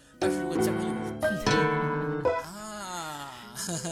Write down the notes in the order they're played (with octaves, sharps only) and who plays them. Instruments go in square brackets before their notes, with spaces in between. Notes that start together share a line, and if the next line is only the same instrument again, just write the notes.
[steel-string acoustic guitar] D2 [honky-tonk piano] D4 F#4
[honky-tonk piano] A2 E3 F#4
D#5 G6
[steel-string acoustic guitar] D3 D#3 [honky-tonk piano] B5
[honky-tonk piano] B4 E5